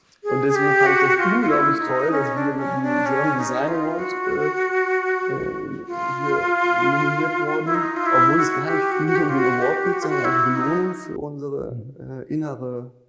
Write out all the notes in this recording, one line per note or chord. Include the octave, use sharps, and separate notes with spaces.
G#4
G#4
G4
F#4
F4
F4
E4
D#4
C#4
D4
C#4
D4
C#4
D#4
F4
F#4
F4
E4
D#4
F4
E4
F#4
G4
F#4
F#4
G4
F4
F#4
G4
F#4
F4
F#4
E4
D#4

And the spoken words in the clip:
Und deswegen fand ich das unglaublich toll, dass wir mit dem German Design Award äh, äh, hier nominiert wurden, obwohl es gar nicht für mich um den Award geht, sondern als Belohnung für unsere äh, innere